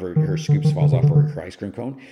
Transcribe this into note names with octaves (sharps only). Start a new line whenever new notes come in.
D#3
D3
D#3
D3
C3
D3
D3